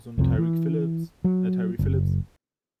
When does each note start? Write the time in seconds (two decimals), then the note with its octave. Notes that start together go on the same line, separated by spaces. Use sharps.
0.18 C2 F2 C3
0.38 E3
1.24 F#3
1.79 F#1